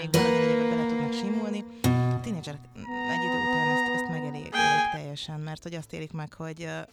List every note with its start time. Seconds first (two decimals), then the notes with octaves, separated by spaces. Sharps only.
0.14 A#3 A#4 B4 F#5
1.84 B2
2.85 B3 A#5
4.53 A#3 G#4 G5 G#5